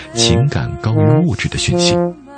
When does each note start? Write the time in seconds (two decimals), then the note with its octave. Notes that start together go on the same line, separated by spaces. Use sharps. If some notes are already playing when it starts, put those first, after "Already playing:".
0.16 A#2
0.94 D#3
1.72 F3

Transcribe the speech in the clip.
情感高于物质的讯息。